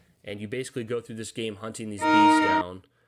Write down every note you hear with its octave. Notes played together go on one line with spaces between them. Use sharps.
D#4 A#4